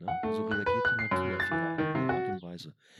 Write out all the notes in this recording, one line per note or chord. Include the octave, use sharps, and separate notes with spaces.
F#5
A3
F#6
B4
F#6
C7
F#2
A6
E3
D#3
C3
F#4